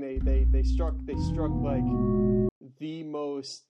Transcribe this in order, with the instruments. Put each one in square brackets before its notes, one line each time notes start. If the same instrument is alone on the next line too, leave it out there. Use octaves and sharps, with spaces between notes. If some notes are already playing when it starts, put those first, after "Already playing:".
[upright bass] A#1 C4
[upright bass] F1 D4 [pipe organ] E3 D#4
[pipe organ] A#2 A#3 B3
A#2 G#3 F#4